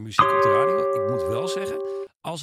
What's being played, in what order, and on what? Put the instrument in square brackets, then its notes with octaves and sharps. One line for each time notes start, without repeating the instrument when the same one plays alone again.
[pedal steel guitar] G4 C#5 C6 D6 D#6